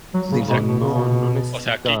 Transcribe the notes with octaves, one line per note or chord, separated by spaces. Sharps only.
F#3
C#3
B2
B2
C#3
B2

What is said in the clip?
digo, sea, no, no O sea, necesita.